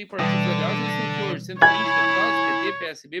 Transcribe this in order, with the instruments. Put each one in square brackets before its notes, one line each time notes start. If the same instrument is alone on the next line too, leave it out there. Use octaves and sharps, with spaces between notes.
[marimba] B2 E3 G3 [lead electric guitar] D3 D4
[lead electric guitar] E4 B5 [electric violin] C#5 [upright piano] G#5 G#6